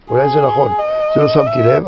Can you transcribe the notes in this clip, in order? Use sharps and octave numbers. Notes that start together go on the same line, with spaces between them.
G#4
D#5
E5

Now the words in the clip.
אולי זה נכון, זה לא שמתי לב,